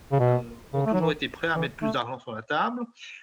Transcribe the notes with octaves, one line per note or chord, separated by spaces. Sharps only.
C#3
B2
C#3
A3
F#3
E3
E3
A3